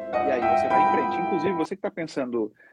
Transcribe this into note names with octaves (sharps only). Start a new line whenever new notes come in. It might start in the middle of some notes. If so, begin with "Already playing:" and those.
Already playing: C5 E5
D#5 F#5
E5 G5
G5 B5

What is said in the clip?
E aí você vai em frente. Inclusive, você que está pensando